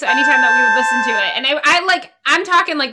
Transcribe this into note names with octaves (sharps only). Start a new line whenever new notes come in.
C5 A5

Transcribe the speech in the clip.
So anytime that we would listen to it, and I, I like, I'm talking like